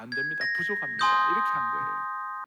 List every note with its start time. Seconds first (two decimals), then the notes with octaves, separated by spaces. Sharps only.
0.12 G#6
0.41 A#6
0.99 G#5 C6 D#6 G6